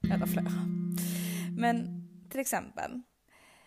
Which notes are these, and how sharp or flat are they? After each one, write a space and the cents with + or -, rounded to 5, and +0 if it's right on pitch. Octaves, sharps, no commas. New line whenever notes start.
F3 +0 G#3 -25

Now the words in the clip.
Eller flera. Men till exempel.